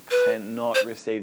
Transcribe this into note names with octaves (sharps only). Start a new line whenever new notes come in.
B4
C5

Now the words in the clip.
cannot receive